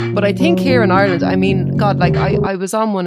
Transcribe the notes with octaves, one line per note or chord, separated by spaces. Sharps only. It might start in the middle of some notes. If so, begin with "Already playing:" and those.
Already playing: A#2
F#3
F#3
A#2
C#3
F#2
F#1
F#1
D#2
G#3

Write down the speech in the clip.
But I think here in Ireland, I mean, God, like I I was on one